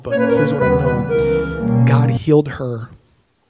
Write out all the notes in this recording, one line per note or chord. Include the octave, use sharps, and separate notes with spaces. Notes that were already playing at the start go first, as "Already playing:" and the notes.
A#2 A#3 C#4 C#5
B4
A#4
B4
D#2 C#3 G3 B3 B4
B4
C#2 C#3 E3 A#4
B2 G3 A#3 C#4